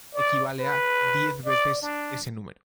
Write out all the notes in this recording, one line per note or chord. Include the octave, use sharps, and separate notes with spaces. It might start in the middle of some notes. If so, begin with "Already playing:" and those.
D5
B4
D5
D4